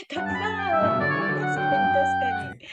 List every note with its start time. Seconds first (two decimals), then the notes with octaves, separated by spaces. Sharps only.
0.15 G2 F#5
0.26 A5
0.30 F#2 B5
0.44 A5
0.58 G5
0.72 G2 E5
0.81 F#2 A2
0.90 G2 B2
1.00 D3 F#3 D5
1.10 C#5
1.14 E3 G3
1.19 D5
1.28 D3 F#3
1.42 F#5
1.56 D3 F#3 G5
1.71 G2
1.84 F#2
2.30 F#5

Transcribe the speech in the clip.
たくさん、確かに確かに。は